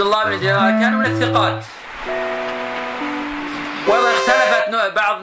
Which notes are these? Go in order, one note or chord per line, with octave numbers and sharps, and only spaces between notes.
G2
C3
A3
A2
B3 F#4 E5 A#6
D4
G4 C5 G#6
D#5 D7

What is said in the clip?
الله بن دينار كان من الثقات. وأيضا اختلفت بعض